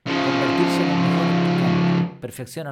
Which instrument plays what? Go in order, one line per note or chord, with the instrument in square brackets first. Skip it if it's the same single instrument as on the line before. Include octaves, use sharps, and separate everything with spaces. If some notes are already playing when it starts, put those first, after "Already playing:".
[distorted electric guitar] C#3 F3